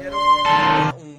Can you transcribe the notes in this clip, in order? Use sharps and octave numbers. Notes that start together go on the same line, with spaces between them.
C6
D#3 A4